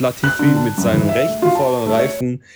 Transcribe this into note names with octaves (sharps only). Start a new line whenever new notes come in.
F#6
D3
A5
F#2
E3
E5
A3
F4
A5
A3
C#5